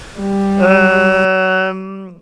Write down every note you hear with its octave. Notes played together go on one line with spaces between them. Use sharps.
G3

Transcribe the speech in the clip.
uh,